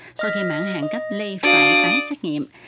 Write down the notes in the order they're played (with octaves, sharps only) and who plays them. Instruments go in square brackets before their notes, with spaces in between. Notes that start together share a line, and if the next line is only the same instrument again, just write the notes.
[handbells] D#5 F6 B6
D#5
[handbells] D4 F#4 F5 [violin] D5 D#6